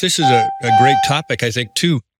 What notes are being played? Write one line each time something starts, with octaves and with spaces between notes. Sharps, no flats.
G5
G5